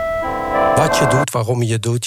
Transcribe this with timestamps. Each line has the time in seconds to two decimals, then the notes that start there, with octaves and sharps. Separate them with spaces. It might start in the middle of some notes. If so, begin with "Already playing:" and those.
Already playing: E5
0.22 G2 D3 C4 E4
0.54 D5
0.86 E2 D3 A3 D4 C5